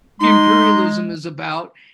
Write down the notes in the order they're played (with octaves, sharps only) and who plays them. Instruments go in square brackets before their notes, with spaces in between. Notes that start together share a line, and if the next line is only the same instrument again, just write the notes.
[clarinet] G#3 [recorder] D#4 [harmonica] C6